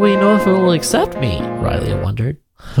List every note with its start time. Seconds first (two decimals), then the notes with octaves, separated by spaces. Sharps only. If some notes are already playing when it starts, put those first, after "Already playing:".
Already playing: F3 C5
0.15 G#3
0.40 A#2
0.65 B3
0.91 F3
1.15 G#3
1.40 A#2
1.66 B3
1.90 F3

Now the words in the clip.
we know if it will accept me? Rylea wondered.